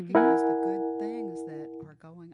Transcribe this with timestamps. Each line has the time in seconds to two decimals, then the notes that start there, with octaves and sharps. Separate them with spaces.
0.15 E4 A#4 F#5 G#5